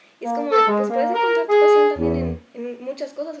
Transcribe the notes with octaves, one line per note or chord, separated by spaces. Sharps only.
A#3
A4
G#3
A#3
A#4
G#4
E2